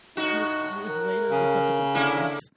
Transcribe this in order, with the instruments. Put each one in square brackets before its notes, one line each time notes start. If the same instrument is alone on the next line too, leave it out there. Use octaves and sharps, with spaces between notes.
[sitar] A2 F#4 [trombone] D#4
[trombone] A#4
[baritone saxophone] C#3
[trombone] D3 [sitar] A#3 E4